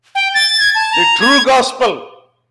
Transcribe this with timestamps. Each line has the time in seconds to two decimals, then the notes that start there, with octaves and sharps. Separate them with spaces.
0.15 G5
0.34 A6
0.60 G#6
0.75 A5
0.93 A#5
1.20 G#6